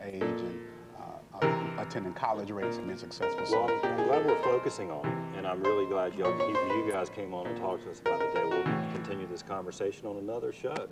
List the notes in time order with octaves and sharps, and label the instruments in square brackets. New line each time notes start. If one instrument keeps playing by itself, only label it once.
[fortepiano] A#2 A4
C3 E3 A#4
A#2 A#4
A#4
A#4
B4
A#4
A#2 G4
G#4
A4
A#4
C5
C3 E3
C5
A#2 C#5
C#5
C5
B4
A#2
A#4
A#4
A#4
F#4
A2 E3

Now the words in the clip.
age and uh, uh, attending college rates and being successful. Well, I'm, I'm, glad we're focusing on it, and I'm really glad you you guys came on and talked to us about it today. We'll continue this conversation on another show.